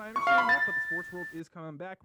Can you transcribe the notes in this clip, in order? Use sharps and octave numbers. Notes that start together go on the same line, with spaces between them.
C#6
F5
B5
A6